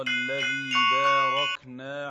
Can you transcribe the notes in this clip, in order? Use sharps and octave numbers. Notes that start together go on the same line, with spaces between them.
F#6 C7 D#7 F#7
F#6 C7 D#7 F#7
C#6 F#6 C#7 F7
C#6 F#6 C#7 F7
D#7 F#7